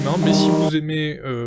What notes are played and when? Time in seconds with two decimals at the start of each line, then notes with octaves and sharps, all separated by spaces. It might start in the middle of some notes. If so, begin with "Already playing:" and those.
Already playing: D#3 G3 D#4
0.23 D#3 G3 D#4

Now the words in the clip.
mains, mais si vous aimez